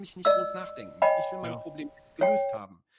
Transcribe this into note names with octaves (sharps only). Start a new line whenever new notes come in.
D5 D#5 E6
C#5 D#5 G5 G#5 B5
C#5 G5